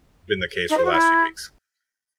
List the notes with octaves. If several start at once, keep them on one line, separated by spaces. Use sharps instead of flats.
D#4
C5
F#4
E4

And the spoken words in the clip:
been the case for the last few weeks.